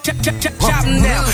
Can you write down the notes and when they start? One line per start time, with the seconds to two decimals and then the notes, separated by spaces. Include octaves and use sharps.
0.05 E1
0.19 A2
0.40 E2
0.64 B2 D3
0.87 F3 C#4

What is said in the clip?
chop, chop, chop, chop 'em down.